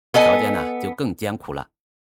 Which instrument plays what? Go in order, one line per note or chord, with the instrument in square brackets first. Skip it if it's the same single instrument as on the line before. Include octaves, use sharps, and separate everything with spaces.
[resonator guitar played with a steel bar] B3 A4 D#5 G#5